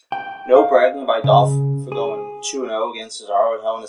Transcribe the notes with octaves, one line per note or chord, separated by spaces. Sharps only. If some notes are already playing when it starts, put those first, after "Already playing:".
G5
F5
C#3
G#4